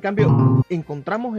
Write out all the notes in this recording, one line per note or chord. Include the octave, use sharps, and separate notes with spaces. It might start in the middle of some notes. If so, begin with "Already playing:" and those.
C3 D#3
A#2 C#3
C3